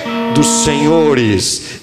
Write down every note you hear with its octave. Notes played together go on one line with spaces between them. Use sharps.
A#3 E5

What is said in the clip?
dos Senhores.